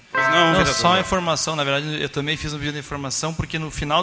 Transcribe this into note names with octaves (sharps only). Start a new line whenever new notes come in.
C5 E5